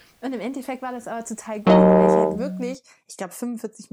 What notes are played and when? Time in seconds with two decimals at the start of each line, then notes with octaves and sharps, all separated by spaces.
1.67 D#2 F#3 D#5